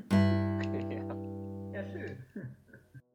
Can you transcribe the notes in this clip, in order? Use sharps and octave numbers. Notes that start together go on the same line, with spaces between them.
G2 E4